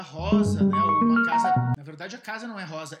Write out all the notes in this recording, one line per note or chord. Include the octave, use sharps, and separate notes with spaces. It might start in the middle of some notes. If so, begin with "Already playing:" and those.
D#2
G#3
G2
G3
C#6
C#6
A#3
F6
A#5
F#5
B2